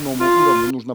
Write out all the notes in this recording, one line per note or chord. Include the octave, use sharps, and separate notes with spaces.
F4